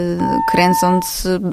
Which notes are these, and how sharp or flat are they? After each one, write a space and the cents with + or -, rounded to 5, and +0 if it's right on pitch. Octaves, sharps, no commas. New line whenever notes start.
A5 +35